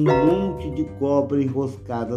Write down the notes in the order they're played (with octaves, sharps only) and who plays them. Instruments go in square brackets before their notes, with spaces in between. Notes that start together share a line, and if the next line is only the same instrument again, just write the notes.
[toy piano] F#4 G4 B4 D#5 F5 A#5